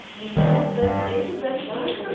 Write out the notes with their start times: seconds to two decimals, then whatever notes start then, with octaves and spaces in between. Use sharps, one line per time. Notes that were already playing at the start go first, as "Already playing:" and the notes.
0.37 D#3 G3
0.83 G2